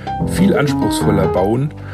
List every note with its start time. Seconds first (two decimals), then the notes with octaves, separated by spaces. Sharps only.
0.07 G5
0.20 F1
0.38 F1
0.54 A4
0.68 C#3
0.82 D#4
1.01 D#2
1.23 G#4
1.37 G5